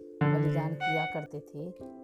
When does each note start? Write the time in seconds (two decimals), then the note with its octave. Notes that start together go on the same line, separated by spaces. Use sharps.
0.21 D3
0.81 F#5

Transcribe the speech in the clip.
बलिदान किया करते थे।